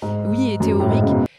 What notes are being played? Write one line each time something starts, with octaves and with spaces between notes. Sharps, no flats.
G#2
F#2
A2
G#2
C#3
B2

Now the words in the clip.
oui et théorique.